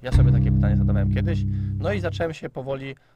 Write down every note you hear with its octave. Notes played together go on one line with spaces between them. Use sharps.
C2 G2